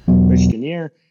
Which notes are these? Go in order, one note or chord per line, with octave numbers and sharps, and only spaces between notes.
E1 E2 B2 F#3 B3